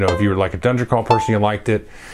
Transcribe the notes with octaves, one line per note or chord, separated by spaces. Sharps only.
C5
A5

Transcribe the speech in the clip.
know if you were like a dungeon crawl person, you liked it,